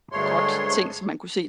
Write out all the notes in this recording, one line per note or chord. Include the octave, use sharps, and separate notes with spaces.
D2 G2 G#3 A3 C#5 C6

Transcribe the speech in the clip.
gråt ting, som man kunne se.